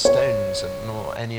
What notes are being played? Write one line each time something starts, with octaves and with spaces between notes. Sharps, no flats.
C#5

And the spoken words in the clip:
stones, and, nor any